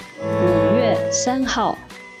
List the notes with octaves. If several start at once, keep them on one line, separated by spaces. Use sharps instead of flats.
G#2 E3 A3 C#5